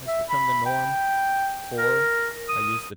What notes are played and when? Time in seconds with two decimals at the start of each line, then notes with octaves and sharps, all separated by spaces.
0.07 E5
0.29 B5
0.66 G5
1.78 A#4
2.49 D#6